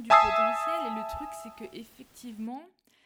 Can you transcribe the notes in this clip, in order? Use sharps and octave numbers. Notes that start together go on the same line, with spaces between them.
E5 G#5 A5 D#6 E6 C7